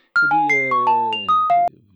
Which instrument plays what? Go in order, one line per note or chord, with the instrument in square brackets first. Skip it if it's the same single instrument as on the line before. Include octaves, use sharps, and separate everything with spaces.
[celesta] F6
G#5
C7
C#6
A5
F7
D#6
F5